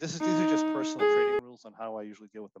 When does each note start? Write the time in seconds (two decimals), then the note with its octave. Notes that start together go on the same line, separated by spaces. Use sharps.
0.20 D#4
0.99 G#4